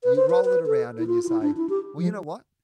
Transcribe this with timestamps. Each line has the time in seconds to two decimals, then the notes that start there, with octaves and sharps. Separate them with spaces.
0.04 B4
0.16 C5
0.30 B4
0.45 B4
0.66 A4
0.98 E4
1.07 F4
1.24 F4
1.29 E4
1.42 D4
1.57 E4
1.70 G4
1.98 F3